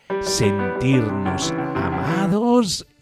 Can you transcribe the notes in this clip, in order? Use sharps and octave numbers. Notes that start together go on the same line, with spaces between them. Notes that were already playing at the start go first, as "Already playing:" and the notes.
G3
G3
G3
B3
G3
D4
C3
C#2
E3
C#2
C3
C#2
E3